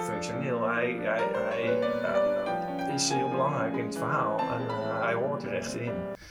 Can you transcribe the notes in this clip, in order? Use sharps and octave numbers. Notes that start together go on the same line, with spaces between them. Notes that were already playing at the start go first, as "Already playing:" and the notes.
Already playing: F3 A4
D4
A#2
A#3
F3
D4
G3 A#4
C5
D4
C#5
A#2 B4
B3 D5
G3
D5
D4
F3 G5
C#4
G5
C#3
A#3 G#5
F3
C#4
G#3
E3
E3
C4 A5
G#3
B5
E3
G3
A#2
A#2
C4
G3